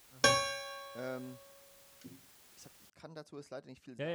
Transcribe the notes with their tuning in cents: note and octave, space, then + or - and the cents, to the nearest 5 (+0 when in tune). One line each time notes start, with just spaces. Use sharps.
C#5 +0 G5 +30